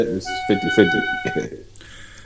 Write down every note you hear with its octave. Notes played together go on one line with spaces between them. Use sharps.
F#5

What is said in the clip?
it's 50-50.